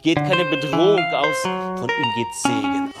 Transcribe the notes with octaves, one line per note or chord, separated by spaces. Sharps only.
D3
C5
E3
F5
C5
F#3
A#4
A#5
C#4
C#4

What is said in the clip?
geht keine Bedrohung aus, von ihm geht Segen